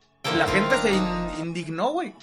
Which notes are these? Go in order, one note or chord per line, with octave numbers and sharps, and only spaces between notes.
D3 F3 A#3 E4 A4 G5
D#3 C4 F4
D4 A#5
D#4